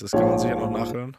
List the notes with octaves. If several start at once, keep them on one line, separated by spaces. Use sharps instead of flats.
A#1 G#2 F3 C#5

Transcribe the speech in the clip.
Das kann man sicher noch nachhören.